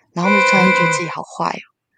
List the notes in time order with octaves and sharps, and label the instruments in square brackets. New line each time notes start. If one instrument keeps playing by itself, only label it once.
[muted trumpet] B4 [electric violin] C5 D7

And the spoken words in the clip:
然后我们就突然就觉得自己 好坏哦。